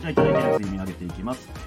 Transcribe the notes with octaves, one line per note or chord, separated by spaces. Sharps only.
C3 D#3 G3 A#3 C#4 A#4
C#5
D#5